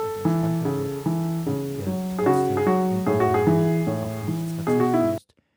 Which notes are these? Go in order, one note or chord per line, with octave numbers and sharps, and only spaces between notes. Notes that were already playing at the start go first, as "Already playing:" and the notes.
Already playing: A4
E3
C#3
E3
C#3
F#3
G#4
C#3 F#4
G#4
F#3 F#4
A2 G#4
F#4
G#4
E3
A2
E3
B2 G#4
F#4
E4